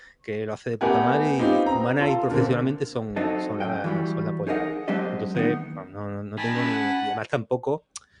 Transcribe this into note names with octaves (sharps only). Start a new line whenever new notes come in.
A3 B3 G4 A#4 F#5 G#5
B3 C4 D#4 F4 G4
C4 A#5
F4 A4 C6
A#2 D3 A#3 C4
F#3 C4 D#4 A4
F#2 G5
E3 F#3 G3
D#4 G#4 A#4 C#5 D#5 F#5
F#3 G#3 C4 D4 G4 D#5
D#3 B3 D#4
D#3 G#5 A5 B5
G2 C#4 E4
F#5